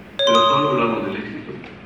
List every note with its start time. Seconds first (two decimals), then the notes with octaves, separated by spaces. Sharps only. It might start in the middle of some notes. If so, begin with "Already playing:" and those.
0.19 C#5
0.27 C6
0.35 D#6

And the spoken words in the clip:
Pero solo hablamos del éxito,